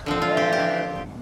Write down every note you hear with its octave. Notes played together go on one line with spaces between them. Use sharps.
D3 F3 C4
F4
G4
G4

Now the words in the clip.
äh,